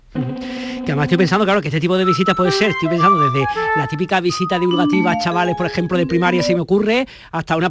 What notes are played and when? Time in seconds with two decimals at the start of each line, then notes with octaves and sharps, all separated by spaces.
0.15 B3 C4
2.01 E6
2.24 E6
2.44 G4
2.64 C6
2.84 E5
2.98 D6
3.15 D6
3.41 G#5
3.54 A4
4.30 D#6
4.52 B5
4.71 D4
4.93 A3
5.10 F5
5.32 G#4
5.45 G#5
5.60 G#4
5.93 C4
6.09 A#4
6.25 B3
6.39 D5